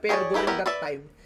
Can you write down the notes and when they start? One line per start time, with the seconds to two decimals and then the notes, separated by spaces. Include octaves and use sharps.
0.09 G4 G#4 A#4 C#5 D5
0.34 D#4 E4 G4 G#4 B4
0.47 B3 E4 G4 A#4
0.66 B4 D5 E5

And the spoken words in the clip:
Pero during that time,